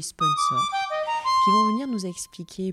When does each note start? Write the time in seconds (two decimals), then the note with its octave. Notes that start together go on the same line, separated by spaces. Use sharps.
0.20 D#6
0.37 D6
0.55 D6
0.72 G5
0.90 D#5
1.07 A#5
1.24 C6